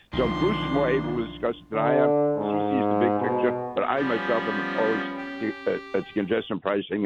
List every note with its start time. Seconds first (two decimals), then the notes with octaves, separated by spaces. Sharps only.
0.13 B1 D#3 F3 D4 C6
1.74 D3
2.37 G#2
3.20 B2
3.95 F3 G3 B3 C#4
5.17 G4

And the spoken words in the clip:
So Bruce is more able to discuss it than I am because he sees the big picture. But I myself am opposed to, uh, to congestion pricing.